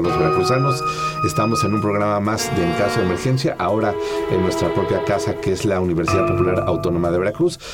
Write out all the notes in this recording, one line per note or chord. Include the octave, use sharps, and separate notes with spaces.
D#3 F#4 D#6
G#2 B2 D3 A#3
E4 G4 G#4 A#4
G1 E5 D6 D#7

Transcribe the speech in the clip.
los veracruzanos? Estamos en un programa más de En Caso de Emergencia, ahora en nuestra propia casa, que es la Universidad Popular Autónoma de Veracruz,